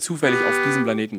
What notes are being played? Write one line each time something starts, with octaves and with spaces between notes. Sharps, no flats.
B3 G4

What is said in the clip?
zufällig auf diesem Planeten